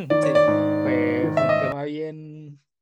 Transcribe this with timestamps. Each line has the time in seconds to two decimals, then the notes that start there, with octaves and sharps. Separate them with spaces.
0.10 D#3 D5
0.23 C#5
0.35 D5
0.48 G#2
0.85 G#2
1.23 D#3
1.37 E5
1.49 D#5